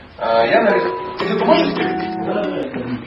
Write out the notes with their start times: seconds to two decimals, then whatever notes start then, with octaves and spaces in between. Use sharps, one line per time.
0.70 F#4 A#4 B5
1.21 F3 G#3 G4 G#4 A#6
1.45 F#4 G#4
1.76 E4 F#4 F#5
2.43 D4 F#4 C5